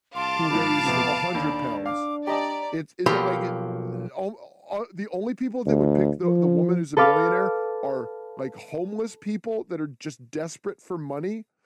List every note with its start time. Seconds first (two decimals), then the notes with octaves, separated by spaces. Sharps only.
0.15 C2 F5 A5 C6 D6
0.51 G#2 F3 B5
0.86 F2 C3 B3
1.34 D#2 D4 B5
1.86 F5 D6
2.27 G4 D5 D#5 A5 A#5
3.06 B1 F3 F#3 A#3 G4 B5
5.66 D2
6.23 F3
6.97 A4 B4 F5 D6 F6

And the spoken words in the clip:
who weighs like, 100 pounds, it's it like it, uh, the only people that would pick the the woman who's a millionaire are like homeless people that are just desperate for money,